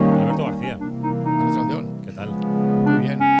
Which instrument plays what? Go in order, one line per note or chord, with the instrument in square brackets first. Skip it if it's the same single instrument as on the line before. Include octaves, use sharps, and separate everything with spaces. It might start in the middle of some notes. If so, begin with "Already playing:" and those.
Already playing: [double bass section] D#3 G3 A#3 C#4
[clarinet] D4
D#4
D4
C#4
[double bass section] C3 E3 G3 A#3 [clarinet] D4
[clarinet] D#4
D#4
[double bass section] C#3 F3 G#3 B3
[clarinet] D4
C#4